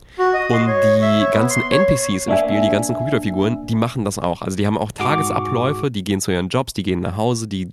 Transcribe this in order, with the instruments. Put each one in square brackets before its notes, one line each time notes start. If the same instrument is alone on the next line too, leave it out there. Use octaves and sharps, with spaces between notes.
[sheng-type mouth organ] F#4
D#5
C6
C#5
E5
C#5
B3
C6
C#5
[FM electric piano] A#3 D4 E5 G#5
[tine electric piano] G#2 F#4 G#4 C#6 D6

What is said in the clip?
Und die ganzen NPCs im Spiel, die ganzen Computerfiguren, die machen das auch. Also die haben auch Tagesabläufe, die gehen zu ihren Jobs, die gehen nach Hause, die